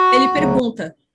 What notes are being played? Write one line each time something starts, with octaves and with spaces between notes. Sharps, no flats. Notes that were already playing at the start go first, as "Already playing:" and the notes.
Already playing: F#4
D2 C#3 F#3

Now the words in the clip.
Ele pergunta,